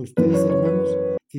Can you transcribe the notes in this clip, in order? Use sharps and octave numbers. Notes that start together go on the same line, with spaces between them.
F#2 E3 B4
C#5
C#5
B4